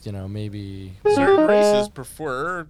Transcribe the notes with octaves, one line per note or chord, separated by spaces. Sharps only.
G#4
C#4
G4
D#4
G#3